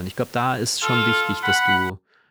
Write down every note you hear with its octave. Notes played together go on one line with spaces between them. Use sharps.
F4 A4
F#5 B5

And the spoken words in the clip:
Und ich glaube, da ist schon wichtig, dass du